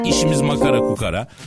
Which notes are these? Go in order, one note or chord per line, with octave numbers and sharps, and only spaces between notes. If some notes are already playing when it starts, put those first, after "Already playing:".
Already playing: A#3
D4 G4 C5
A#3
D4 G4 C5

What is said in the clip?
İşimiz makara kukara.